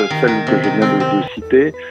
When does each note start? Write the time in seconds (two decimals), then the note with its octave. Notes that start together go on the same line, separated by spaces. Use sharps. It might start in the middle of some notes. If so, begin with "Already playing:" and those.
Already playing: F5 G#5
0.10 D#3
0.28 D#3
0.47 C3
0.64 D#3
0.82 C4
1.00 C4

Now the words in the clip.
celle que je viens de, de citer,